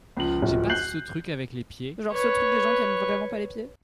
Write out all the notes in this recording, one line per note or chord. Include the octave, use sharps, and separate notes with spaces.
C#2 F3 F#7
D1 F3
F#6 G6 C7 F#7
B4 C#5